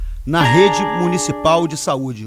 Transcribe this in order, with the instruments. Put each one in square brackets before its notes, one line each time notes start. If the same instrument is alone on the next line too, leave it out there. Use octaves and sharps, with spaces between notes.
[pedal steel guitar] D4 G#4 A#5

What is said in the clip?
na rede municipal de saúde.